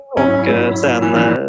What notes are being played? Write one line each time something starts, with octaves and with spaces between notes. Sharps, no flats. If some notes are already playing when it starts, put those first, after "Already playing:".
G#2 F#3 C#4 E4
E3
E3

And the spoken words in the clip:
Och sen,